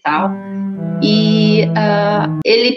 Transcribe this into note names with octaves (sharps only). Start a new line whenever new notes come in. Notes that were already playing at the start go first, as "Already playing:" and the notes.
G3
E3
D#3